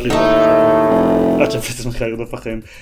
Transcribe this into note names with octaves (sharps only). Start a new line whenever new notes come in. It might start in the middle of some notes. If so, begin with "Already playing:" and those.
D#2 A2 A3 D#4
F1